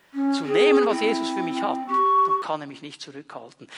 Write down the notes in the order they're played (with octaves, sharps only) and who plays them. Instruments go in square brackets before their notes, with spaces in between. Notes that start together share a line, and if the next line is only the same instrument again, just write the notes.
[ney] C#4
[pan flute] C4 [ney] G#4
[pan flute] C4 [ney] E4
[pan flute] G4 [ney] C#6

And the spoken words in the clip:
zu nehmen, was Jesus für mich hat, dann kann er mich nicht zurückhalten.